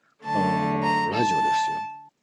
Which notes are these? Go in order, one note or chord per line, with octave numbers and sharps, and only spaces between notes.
D3 F#3 A3 A5
A#5
A5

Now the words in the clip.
あラジオですよ。